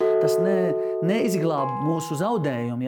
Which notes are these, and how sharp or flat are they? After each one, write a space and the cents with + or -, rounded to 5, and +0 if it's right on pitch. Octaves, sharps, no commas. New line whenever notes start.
F#4 +0 A4 +0 E5 -45
B4 -35 G#5 +0 C6 +0